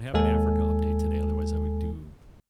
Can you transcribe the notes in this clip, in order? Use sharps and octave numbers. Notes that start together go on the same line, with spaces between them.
D#2 G#3 A4 G#5